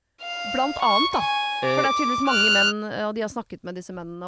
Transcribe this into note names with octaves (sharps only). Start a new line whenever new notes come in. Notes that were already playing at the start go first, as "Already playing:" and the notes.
F5
C#6
G#5
D6
F6 F#6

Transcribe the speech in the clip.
Blant annet, da. Eh, For det er tydeligvis mange menn, og de har snakket med disse mennene.